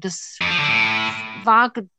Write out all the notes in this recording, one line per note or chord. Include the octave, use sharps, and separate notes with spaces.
F2
F3
D3
A2